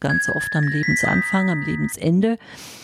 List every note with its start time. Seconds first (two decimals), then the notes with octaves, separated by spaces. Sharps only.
0.10 G#6
0.41 A6
0.63 A#6
0.83 B6
1.04 A#5 D#6 G6